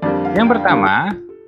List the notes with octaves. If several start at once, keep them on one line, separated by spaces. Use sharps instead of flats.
F2 D3 G3 A#3 D5
F5
G5
D3 G3 A#3